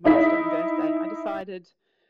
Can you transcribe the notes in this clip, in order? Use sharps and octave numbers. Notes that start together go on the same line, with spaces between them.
D#4 E4 B6